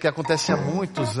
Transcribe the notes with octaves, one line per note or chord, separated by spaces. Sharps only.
A#5
F#2
D#4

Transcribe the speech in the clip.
que acontece há muitos